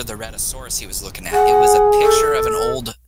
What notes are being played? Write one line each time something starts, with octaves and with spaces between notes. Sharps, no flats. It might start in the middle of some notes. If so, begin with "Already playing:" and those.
G#4 F#5
A4